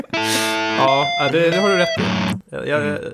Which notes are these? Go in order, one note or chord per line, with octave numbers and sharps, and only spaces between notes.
E4 A4
F5
E5
F#2 A2